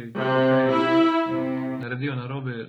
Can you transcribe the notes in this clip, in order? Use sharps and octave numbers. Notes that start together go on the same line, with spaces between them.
C3
E4
C3